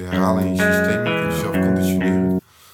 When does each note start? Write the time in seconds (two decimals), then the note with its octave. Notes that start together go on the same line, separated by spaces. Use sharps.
0.13 F#2
0.60 G#3
1.07 E3
1.54 F#2
2.01 F#2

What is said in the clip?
herhalen in je systeem. Je kunt Ja. jezelf conditioneren.